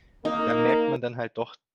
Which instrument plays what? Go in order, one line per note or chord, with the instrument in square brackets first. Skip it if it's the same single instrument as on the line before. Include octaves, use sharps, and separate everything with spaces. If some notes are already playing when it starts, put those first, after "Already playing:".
[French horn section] A#3 A#4 [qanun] D#4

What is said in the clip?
da merkt man dann halt doch